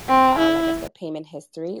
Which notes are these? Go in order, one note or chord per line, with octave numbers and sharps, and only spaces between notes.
C4
E4